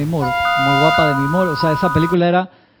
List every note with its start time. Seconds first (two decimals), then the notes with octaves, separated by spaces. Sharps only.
0.22 F5 B5
0.45 D#6 F#6
0.69 B5
0.91 D#6 F#6
1.15 B5
1.38 D#6 F#6
1.60 B5
1.83 D#6 F#6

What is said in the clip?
Demi Moore, muy guapa Demi Moore. O sea, esa película era